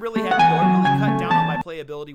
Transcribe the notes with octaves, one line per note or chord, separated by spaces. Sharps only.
A3
F#5
E2 G#5
F#3
C#3 G#5
A3
E2 A5